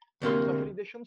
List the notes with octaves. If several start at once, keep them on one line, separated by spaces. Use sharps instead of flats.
D2 C3 A#3 C6